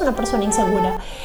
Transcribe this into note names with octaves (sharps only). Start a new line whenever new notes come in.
G4
A4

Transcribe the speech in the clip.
una persona insegura.